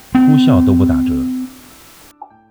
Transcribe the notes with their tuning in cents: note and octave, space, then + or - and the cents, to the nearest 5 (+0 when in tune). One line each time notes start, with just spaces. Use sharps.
C4 -35